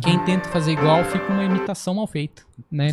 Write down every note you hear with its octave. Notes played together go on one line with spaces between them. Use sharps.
G1 G2 F3 A5
D5
C5
A1 G2 G3 C4 A4
F5
D5
C5
G3 C4 A4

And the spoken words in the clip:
quem tenta fazer igual fica uma imitação mal feita, né?